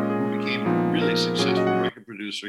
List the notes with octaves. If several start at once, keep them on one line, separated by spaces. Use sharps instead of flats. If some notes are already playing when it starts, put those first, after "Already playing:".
Already playing: A#2 G#3 C#4 D#5
G#4
A#2 F3 B3 D#4
A#4
A#2 F#3 C#4 G#4
F#4
D#5
F#5